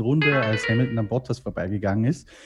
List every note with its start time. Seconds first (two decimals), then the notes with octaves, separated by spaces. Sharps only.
0.22 G#4
0.32 A3
0.43 A4
0.53 B4
0.64 A#4